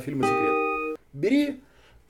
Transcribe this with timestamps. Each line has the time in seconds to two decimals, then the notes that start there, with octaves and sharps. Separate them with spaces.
0.23 D#4 G4 A#4 D#6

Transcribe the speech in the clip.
фильма «Секрет». Бери,